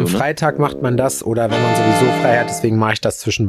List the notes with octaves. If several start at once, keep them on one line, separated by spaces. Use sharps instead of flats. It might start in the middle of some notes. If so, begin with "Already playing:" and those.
C#2
G2 E3 F#3 D4 A4 D#5 F5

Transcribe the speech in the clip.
einem Ne? Freitag macht man das oder wenn man sowieso frei hat, deswegen mache ich das zwischen